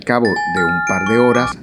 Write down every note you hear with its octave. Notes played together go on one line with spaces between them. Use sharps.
A6
G#5
F6
D7
C#6
D6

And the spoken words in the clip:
cabo de un par de horas